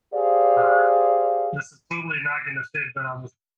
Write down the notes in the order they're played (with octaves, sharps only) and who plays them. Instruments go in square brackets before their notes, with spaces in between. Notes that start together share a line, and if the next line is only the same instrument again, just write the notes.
[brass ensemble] G4 G#4 C5 D5 F5